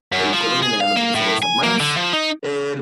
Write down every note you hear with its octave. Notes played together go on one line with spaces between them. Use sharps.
F#2
F3
G#4
F5
A#3
A2
G#5
A#3
D3
F3
D#4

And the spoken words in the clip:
el Colonia le ganó 3 a 2 al Mainz, el